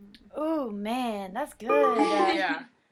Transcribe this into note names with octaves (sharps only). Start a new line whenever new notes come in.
A4
D6
G#5
F#4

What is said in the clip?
Oh man, that's good. Uh, yeah.